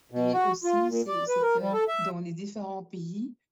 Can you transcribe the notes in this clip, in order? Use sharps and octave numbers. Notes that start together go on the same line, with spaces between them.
B2
F#4
F4
A#2
D5
B4
A#4
G3
A4
E5